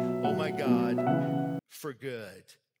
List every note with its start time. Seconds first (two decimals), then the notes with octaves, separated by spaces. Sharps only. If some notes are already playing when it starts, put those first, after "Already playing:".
Already playing: B2 F#3 E5
0.24 A2 F#3 F#5
0.65 B2 F#3
0.98 E5
1.07 C#3 E3 F#5